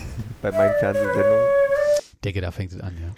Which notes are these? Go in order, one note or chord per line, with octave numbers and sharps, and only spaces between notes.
E5
D5
C#5
C#5
B4
C#5
D5